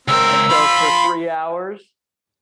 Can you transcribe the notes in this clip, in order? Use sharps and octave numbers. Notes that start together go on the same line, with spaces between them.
C#2 C4 A#4 E6
F3 F4 B5 C6